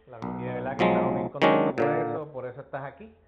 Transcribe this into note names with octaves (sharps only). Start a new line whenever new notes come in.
B1
B1 F3 F#3 G#3
D#3 F#3 G#3 C#4 D4
A#2 D3 A#3